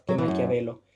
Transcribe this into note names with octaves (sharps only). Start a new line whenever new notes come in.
F#3
E3
F#2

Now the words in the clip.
que Maquiavelo